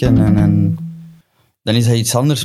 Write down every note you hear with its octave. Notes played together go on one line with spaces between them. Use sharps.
C4
F3
F#3
E3